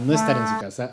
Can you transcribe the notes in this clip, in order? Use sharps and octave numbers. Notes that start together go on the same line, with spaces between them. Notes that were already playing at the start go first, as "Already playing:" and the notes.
A3